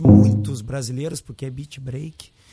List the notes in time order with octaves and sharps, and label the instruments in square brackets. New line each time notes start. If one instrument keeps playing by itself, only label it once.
[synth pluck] G#2 C3